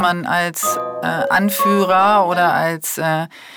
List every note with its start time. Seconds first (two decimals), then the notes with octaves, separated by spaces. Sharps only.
0.63 F2 G#2 B2 D#6
1.18 C#5
1.59 D2 C#5 C#6
1.99 D#4 F#4 G#4
2.31 C4 F4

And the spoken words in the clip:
man als äh, Anführer oder als, äh,